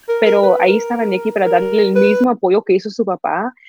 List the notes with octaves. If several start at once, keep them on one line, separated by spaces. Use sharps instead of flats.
A#4
A#4
B4
A#4
A#4
B4